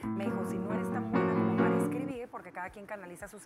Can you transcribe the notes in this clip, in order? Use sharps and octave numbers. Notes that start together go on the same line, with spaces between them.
A2
F#3 A#3
A2
F#3 A#3
A2
F3 A#3 C#4 F#4
A2
F3 A#3 C#4 F#4
D3